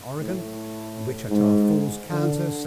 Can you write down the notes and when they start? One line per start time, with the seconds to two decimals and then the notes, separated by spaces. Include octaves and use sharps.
0.20 A2
1.29 G#2
2.10 D3